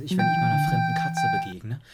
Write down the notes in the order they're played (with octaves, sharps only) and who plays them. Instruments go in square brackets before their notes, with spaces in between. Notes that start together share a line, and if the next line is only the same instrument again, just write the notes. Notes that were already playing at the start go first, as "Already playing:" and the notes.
[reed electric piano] F#3
[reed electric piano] E3 [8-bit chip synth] G5
[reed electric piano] E3
D3
E3
[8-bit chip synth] G5